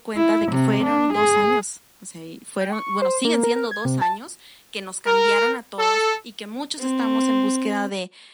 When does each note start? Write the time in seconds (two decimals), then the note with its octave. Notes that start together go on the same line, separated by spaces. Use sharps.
0.16 E4
0.52 C3
0.84 D4
1.13 G#4
2.61 G5
2.72 C#6
3.02 C5
3.24 A#3
3.44 A#4
3.56 A#4
3.71 G#6
3.85 C3
4.01 A5
5.06 A#4
5.79 A4
6.79 C4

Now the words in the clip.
cuenta de que fueron dos años. O sea, y fueron, bueno, siguen siendo dos años que nos cambiaron a todos y que muchos estamos en búsqueda de,